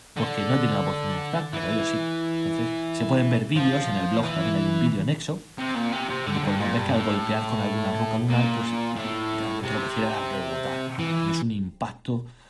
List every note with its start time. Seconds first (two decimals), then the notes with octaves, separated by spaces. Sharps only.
0.17 D3
1.53 E3
3.56 F3
4.24 E3
5.58 C3
5.75 A#2
5.92 C3
6.10 C3
6.26 D3
6.43 G2
6.60 A#2
6.77 G2
6.93 A2
8.29 A#2
8.96 A2
9.63 C3
10.99 E3